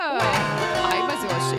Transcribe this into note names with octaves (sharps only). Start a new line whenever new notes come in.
A#2 F3 A#3
D3 E3 G3 G#3
A3 D#4 F4
F4 F#4
A#4
C3 F4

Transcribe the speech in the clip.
Ué. Ai, mas eu achei.